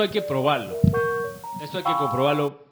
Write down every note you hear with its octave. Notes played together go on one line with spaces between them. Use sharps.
D5
A#4 E5
A#4 F#5 C#6 G6
C#5
A#5
F5 G5 G#5 B5 C#6 E6